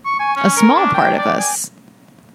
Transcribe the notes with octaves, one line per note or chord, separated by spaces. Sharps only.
C#6
G#5
C#4
A#4
D4
G5
D5
G#5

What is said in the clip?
a small part of us